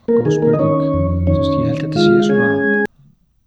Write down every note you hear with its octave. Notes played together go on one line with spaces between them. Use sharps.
A#3 A#4
D#3 G#4
A#3 A#4
D#5
D#3 C#4 C#5
F2
D#3 C#4 C#5
D#3
G#3 F4 F5
C#4 G#4 G#5
G#3